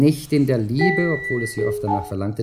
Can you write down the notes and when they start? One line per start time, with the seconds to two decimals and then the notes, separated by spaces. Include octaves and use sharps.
0.79 G4 G5 B6
1.58 G#4
1.87 F#5 G#5 A5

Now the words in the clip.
Nicht in der Liebe, obwohl es sie oft danach verlangte.